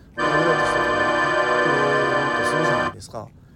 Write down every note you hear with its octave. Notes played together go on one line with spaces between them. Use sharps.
B2 D#3 B3 F4 D5 G6